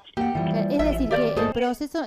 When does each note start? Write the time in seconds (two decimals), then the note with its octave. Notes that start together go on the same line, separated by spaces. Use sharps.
0.17 A#3 G4 F#5
0.35 E3 F3 G3
0.79 A1 E5
1.11 D#3 G4 D5
1.36 G#2 A3 G#4 C5 A5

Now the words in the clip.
Es decir, que el proceso...